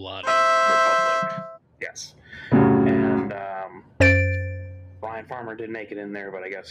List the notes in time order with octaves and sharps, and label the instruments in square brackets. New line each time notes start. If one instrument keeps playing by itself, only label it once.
[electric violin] C5 E5
[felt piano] C2 F#2 A2 C#3
[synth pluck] F#2 C5 A6 D7